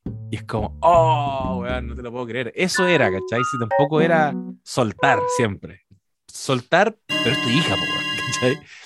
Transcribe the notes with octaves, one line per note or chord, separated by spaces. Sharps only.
A2
D2
B2
D1
F#2 F#3
C#2
B5 C6 F#6 A6
F#4
D#6 F6 F7
C#5 G5 A#5 A#6
F#3 B3
B4
D3 F#3 D#4 C6 G#6 B6 F7